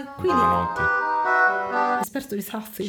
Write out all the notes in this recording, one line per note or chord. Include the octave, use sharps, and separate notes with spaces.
C#4
F4 G#4 C5
D#4
G4 B4
D#4
F#4 B4 E5
G3
B3 D4 G4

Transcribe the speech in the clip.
Eh, quindi, Giovanotti. Esperto di Sassi.